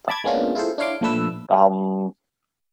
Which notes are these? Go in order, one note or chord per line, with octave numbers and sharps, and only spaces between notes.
A5 B5 D6 G#6 A6
G#3 A#3 B3 C#4 D4 F4
E4 F4 G#4 A4 C5
D4 E4 C#5 F5 C6 D6
A#2 F3 A3 D4 B4 E6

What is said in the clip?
da. Da han,